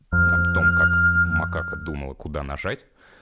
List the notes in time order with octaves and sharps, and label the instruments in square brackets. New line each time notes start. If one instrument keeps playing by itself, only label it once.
[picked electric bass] F2 [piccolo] F6